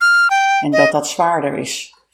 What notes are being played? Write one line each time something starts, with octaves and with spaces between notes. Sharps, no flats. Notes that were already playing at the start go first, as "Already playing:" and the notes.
F6
G5
D#5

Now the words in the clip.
En dat dat zwaarder is